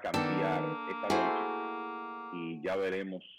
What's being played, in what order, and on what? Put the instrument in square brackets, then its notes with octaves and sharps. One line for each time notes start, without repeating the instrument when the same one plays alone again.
[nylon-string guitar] D#3 B3 [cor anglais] A#3 [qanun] D4 [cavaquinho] A4 G5
[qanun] A3 E4 C5 [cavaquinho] F#4 [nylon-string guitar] G#4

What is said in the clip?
cambiar esta noche y ya veremos